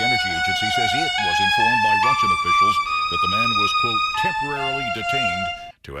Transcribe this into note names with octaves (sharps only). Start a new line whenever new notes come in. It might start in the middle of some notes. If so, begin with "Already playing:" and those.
Already playing: F#5
F#5
G#5
A5
D6
D6
D#6
A5
F5
F5